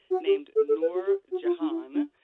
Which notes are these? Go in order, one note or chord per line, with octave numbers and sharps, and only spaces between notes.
F#4
G4
A4
A4
B4
F#4
G4
F#4
F4
D#4
E4
D4